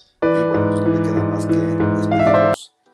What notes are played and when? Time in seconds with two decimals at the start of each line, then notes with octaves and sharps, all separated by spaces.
0.22 E3 B4 D5
0.54 G#2
0.86 E3
1.17 G#2
1.49 E3
1.80 G#2
2.11 E3 F5
2.19 E5
2.27 D5
2.34 C5 E5